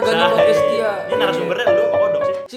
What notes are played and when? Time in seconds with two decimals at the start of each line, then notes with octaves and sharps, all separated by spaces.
0.02 B4
0.20 C#5
0.38 D5
0.57 C#5
1.12 B4
1.67 D5
1.94 D5
2.21 C#5